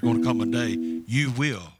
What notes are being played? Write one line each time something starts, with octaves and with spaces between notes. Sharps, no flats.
B3 E4